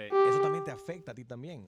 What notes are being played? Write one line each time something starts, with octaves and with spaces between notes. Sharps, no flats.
G4